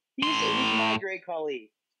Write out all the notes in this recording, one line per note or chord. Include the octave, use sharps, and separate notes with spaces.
A2 C6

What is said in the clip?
He's he's my great colleague.